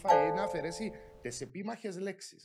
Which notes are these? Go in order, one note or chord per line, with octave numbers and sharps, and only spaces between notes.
A4 C5 D5 F5 G#5 A5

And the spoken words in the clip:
FIA να αφαιρέσει τις επίμαχες λέξεις.